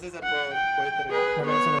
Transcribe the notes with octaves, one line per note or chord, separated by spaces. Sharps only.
F#5
G5
G#4 B4
B3 C#5